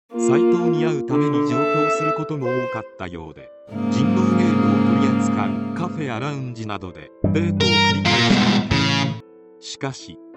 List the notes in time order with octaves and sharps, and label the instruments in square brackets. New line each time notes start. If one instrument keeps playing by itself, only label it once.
[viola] A#3 F4
D3
A4 E5
C5
[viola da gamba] G#2 C#3 A#3
[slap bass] G2 E3 G3
[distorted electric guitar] A#4
A#3 F4
[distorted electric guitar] G#2 B2 [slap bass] G3 B3
[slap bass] A2 E3 [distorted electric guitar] C#3